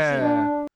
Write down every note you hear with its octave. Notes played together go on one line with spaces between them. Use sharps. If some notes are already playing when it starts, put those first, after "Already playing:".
D4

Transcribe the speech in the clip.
哎，